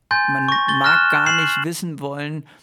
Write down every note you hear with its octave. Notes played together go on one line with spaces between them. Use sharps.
G#5 C6 G6 A6
C#6 A#6
A6 G7
F6 F#6 A#6 E7
C7 E7 F#7